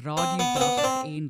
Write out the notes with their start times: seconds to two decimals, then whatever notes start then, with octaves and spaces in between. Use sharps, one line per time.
0.17 C4
0.39 B3
0.56 C4
0.61 B3
0.78 D4
0.84 C4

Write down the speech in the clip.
radiodag en